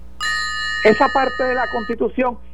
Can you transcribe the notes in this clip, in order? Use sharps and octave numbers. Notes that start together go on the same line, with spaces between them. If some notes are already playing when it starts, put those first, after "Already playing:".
D#6 A6 A#6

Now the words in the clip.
Esa parte de la constitución